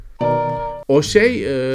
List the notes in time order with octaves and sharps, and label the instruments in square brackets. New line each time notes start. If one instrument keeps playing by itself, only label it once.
[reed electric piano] B2 D#3 [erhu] A#4 [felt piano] D5